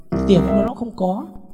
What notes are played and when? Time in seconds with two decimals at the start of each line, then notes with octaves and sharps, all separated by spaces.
0.12 C2
0.36 C2
0.48 E5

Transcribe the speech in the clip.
Tiền lúc đó nó không có.